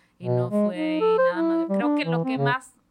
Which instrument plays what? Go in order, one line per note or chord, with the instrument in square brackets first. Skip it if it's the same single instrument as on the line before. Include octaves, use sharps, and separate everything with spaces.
[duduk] B2
G#3
D#4
A4
C5
E4
G3
D4
E3
C4
C#3